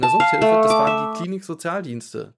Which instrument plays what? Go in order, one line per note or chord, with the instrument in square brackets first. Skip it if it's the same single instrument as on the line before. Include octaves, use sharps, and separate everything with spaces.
[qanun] A5
F5
A3
D6
E5